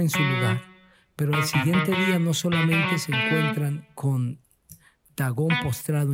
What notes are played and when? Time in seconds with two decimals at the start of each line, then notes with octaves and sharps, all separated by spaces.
0.15 F#3
1.34 D#3
1.54 C3
1.74 D#3
1.94 F#3
2.53 E3
2.73 G3
2.83 F#3
3.13 A3
5.51 B3